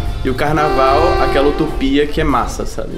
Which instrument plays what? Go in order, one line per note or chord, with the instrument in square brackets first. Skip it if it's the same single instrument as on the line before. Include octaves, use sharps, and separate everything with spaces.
[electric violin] F4 G4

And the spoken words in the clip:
e o carnaval, aquela utopia que é massa, sabe?